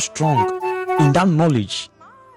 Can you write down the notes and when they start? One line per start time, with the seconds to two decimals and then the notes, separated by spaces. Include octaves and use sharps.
0.23 A5
0.34 F#4 A#5
0.60 F#4 A5
0.87 F#4 F#5
0.96 A5